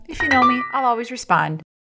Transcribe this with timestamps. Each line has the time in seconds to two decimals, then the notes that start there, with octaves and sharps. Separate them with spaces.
0.20 A#6
0.31 B6
0.42 D6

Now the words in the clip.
If you know me, I'll always respond.